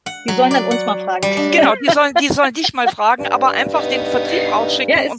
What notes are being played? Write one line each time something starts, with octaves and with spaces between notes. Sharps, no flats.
F#5
F#3
D5
F#5
G3
D4
G2
B3 D#4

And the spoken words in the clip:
Die sollen dann uns mal fragen. Genau, die sollen, die sollen dich mal fragen, aber einfach den Vertrieb rausschicken ja, und